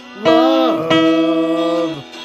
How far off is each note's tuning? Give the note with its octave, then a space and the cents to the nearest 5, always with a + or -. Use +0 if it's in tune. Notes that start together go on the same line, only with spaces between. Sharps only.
E4 -25
E4 -35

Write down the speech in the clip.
love